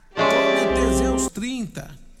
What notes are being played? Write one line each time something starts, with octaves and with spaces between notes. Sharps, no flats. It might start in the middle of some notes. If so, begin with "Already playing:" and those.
F3 G#3 C#4 G4 D5 E5
B1 C4